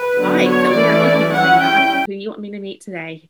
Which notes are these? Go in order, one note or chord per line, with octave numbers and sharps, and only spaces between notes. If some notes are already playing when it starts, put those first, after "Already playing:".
Already playing: B4
D3 F#3 B3 D4
C#5
E3 A3 C#4 E4 D5
G3 C#4 E4 F#5
G5